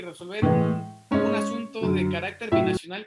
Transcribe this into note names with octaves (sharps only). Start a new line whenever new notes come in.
A2 E3 G#3
G#2 G#3 C#4 C#5
F#2 D3 F#3
A2 F#3 E4 E5